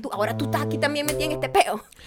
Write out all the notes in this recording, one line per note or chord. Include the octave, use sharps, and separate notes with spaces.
A2
C3